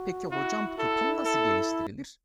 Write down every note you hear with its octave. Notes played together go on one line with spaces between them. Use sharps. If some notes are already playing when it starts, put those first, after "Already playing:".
Already playing: F#4
E4 F#4
E4 A4
A4